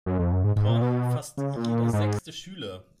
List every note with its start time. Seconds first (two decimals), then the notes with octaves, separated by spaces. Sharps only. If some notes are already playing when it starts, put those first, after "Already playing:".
0.06 F#2
0.19 F2
0.32 F#2
0.44 G#2
0.56 G#2
0.69 A#2
0.82 B2
1.37 C#3
1.56 A#2
1.93 G#2